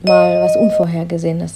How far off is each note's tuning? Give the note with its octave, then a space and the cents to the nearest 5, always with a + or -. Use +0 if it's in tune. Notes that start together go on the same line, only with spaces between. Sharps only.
D#5 -5